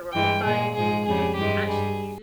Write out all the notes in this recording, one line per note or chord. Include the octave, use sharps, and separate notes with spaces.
G2 E3 G#3 G5
A#2 G#3 G#4
G#2 F3 G#3 G#4
F2 C#3 G3 G#4
G2 E3 G#3 G4
G2 G3 G#4